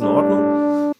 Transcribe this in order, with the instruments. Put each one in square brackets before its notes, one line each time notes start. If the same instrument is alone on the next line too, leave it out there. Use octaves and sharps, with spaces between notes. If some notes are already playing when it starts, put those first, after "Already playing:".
Already playing: [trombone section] A2 G3 D4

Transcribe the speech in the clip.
in Ordnung.